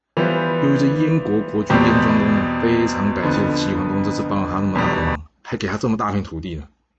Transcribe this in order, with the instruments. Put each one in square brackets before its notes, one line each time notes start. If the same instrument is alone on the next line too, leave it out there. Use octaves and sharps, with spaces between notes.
[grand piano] E3 G3 B3 F4 C5
E2 B2 G3 C4 G4
F2 D3 F3 B3
E2 B2 G3